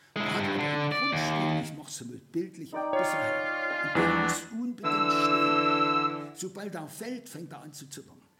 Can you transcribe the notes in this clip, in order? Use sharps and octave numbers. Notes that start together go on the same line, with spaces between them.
G#3 E4
G2
D3
D5
D#2
D#4 D5 G5
F4 C#5
G#5
E2 E3 F3 D4
D3 E3 E6